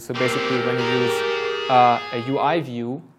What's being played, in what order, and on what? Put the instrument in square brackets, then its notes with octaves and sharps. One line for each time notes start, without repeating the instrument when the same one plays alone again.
[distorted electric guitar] A#3 C4 [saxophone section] G4 A#4
[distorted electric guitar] G#4 A#5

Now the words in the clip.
So basically, when you use uh, a UI view